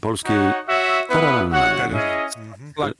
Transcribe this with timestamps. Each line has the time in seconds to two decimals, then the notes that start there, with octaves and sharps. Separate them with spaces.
0.25 D#4 F#4 C#5 F#5
0.67 F#4 C#5 E5
1.09 B3 E4 B4
1.51 F#4 C#5 F#5
1.92 C#4 E4 G#4 D#5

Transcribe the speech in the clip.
polskiej. Tararana. Terera. Mhm.